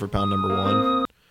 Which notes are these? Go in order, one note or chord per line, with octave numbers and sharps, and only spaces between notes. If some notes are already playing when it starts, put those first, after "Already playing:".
Already playing: G#3
D#6
A#3
C4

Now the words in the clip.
for pound number one,